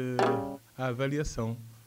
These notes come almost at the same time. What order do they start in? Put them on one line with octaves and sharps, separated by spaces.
G3 E3 C#3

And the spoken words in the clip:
a avaliação